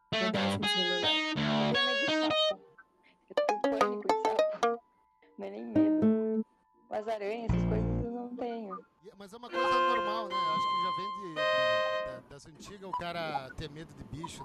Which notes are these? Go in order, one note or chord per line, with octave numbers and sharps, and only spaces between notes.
A3
G2
G#4
D#4
D2
C#5
D#4
D#5
D5
G#5
C#4
G#3
A4
A4
D#5
A#3
D#4
A3
A#1 F3
F4 C5
C6
C5 D#5